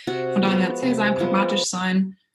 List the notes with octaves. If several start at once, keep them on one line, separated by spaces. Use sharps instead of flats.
C3 F#4
F3 G#3 B3
C3
F3 G#3 B3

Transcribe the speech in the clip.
Von daher zäh sein, pragmatisch sein